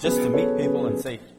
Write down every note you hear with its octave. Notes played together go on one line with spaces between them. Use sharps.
C#3 F#3 B3 G#4 B4
A4 C#5
C#3 F#3 B3 G#4 B4